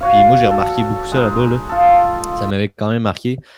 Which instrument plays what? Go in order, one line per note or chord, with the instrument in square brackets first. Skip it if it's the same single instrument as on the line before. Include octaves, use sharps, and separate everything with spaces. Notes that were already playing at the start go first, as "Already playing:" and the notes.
[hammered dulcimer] F#4 C#5 F5
A4
G#3 D#4
F4 A4